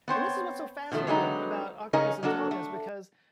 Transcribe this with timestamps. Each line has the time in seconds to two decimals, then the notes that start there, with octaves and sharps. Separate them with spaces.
0.08 B3 C4 C5 C#5
0.92 B2 D#3 F3 A3
1.07 D3 F#3 G#3 B3 C4 D#4
1.93 C#3 C#4 D#4 G#4 A#4 D#5
2.23 F#3 A#3 D4 F#4 A4
2.51 A3